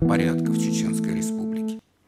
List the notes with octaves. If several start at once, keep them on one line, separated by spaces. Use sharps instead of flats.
E3 B3
A3